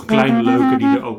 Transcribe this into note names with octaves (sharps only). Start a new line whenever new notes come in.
A3
A#3
C4
C#4
C4
C#4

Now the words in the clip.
een kleine leuke die er ook